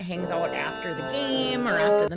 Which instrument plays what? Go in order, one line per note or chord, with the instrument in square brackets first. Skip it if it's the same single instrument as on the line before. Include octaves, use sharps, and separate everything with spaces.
[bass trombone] C2 [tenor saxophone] A3
[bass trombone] C3
[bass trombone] C#2 [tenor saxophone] D#3
[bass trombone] G#3 [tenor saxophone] C#4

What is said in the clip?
hangs out after the game or after the